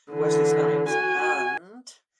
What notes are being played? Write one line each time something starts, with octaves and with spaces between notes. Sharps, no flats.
D3 E3
F#4 G#5